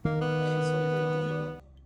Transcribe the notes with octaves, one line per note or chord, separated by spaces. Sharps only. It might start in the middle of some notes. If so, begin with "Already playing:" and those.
D#3 A#3
B3